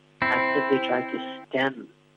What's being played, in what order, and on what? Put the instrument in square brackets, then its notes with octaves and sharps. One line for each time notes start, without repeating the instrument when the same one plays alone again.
[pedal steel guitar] C4 E4